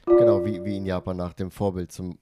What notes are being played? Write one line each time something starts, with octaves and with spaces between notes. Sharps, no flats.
F4 D5